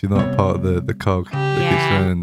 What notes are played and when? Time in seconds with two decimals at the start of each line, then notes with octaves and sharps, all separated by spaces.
0.15 C3 G3 B3 C#5
1.33 C#3 G4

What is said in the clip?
you're not a part of the the cog that keeps Yeah. turning,